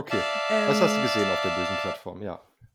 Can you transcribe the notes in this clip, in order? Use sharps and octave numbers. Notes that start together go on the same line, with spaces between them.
D5 E5 F5 A5